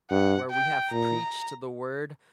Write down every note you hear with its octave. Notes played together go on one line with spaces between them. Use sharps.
G2 F#5
G5
A#2 A#5